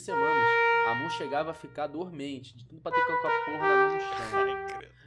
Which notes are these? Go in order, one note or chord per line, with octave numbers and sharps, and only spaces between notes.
A#4
B4
A#4
G4
G4